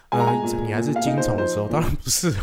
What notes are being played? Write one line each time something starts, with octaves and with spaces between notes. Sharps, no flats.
G#3 G#5
A#5
G#5
A#2
A#2
F5
D#4
C5
F3 C5
A#2